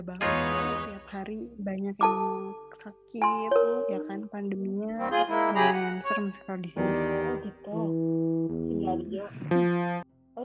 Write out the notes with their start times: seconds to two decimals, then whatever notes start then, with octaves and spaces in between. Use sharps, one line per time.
0.21 E2 G#3 D#4 F4 G#4 B4 C#5 D#5
2.01 A4 A5 D6
3.22 G#5 C6
3.51 A#4 C#5
4.98 D#3 G3 C4
5.11 D#2 F4 G#4 G6
5.29 G#3 A#3 E4
5.55 C#3 G4 G#4 A#5 B5
5.73 F#5
6.04 C#5
6.76 E2 D#3 G4 D5
7.74 E3
8.49 E2
9.51 F3